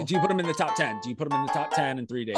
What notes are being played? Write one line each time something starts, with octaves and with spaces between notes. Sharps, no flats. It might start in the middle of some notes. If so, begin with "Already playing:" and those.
D5 G#5
A#4 C6
F3 F#4 A4
C#5 F5 A5
D3 G3 C#4 G#4
A#4 E5 G5 G#5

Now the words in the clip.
Do, do, you put him in the top ten? Do you put him in the top ten in three days?